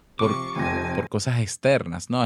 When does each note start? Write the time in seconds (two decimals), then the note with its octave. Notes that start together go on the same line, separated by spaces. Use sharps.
0.19 C3 F3 C#6 D6
0.56 F1 F2 C3 G#5 A#6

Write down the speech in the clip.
por, por cosas externas, ¿no?